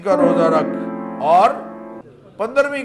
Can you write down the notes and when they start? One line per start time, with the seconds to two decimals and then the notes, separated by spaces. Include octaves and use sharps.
0.11 D4
0.20 F3 A3 C4 C#4 E4